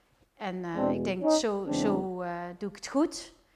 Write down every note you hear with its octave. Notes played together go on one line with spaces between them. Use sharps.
E2 B2 G#3 C4 D4
C#4 D#4
E2 C#3 E3 G#3 B3 C4 D4